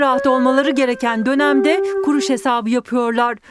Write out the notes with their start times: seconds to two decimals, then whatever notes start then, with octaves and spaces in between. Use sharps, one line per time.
0.11 C#5
0.73 C5
1.36 G4